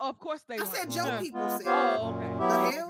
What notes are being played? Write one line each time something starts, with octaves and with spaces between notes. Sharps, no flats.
A#2
G#3 B3 F4
B3 F4 G4 C5 C#5 F5
F#2 A#2
F#3 B3 E4 G4 E5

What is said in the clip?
of course they I want- said your Uh, people said. Oh, okay. The Oh, hell?